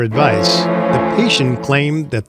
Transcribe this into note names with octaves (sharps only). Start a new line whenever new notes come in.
E3 F3 A3 C#4